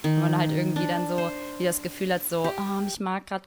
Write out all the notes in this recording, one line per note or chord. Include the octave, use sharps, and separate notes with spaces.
D#3
D4
C5
G4